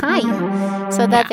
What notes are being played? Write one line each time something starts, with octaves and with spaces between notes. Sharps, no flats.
A#3
A#3
G3
F3
G3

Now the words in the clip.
time so that yeah.